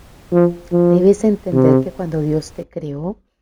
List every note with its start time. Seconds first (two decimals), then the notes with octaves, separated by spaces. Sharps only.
0.32 F3
0.72 F3
1.53 C3